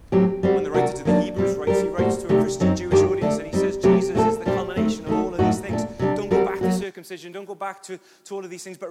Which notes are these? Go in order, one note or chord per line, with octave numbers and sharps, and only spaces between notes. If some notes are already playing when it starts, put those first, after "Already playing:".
A2 F#3 C4 G4
G3 C4 F#4 C5
C3 G3 D4 F#4 A#4
D#3 F#3 A#3 D4
A#2 G3 C4
G3 D4 G4 A#4
A2 G3 A#3 F#4 C5
C3 D#3 A3 D4 G4
F#2 F#3 C4 D#4
G2 D#3 G3 D4 G4
D3 A3 D4
G3 C4 D#4
C3 F#3 A3 C4 G4
A#2 A3 C4 F#4 A4
A#2 G3 D4 G4 C5
D#3 A3 C4
D#3 A3 D#4 A4
A2 F#3 A#3 D#4 F#4
A#2 A3 D4
C3 G3 D4
G3 C4 F#4 A#4
F#3 A#3 F#4